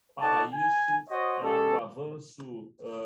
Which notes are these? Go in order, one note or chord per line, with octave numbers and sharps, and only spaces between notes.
D#4 A4 C#5 D5 F#5 A5
G#5
F#4 C5 C#5 D#5
G#3 C#4 G4 A4